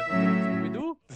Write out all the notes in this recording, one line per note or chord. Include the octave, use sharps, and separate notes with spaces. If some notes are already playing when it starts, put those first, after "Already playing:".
Already playing: E5
A2 F#3 C#4